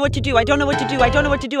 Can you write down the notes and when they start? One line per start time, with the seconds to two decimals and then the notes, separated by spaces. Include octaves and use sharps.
0.04 F1 A2
0.33 G#4
0.72 C3 E4 F#4 A4 G5
0.99 F#1 B1 F2 G#4 C5 E5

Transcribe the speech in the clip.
what to do. I don't know what to do. I don't know what to do.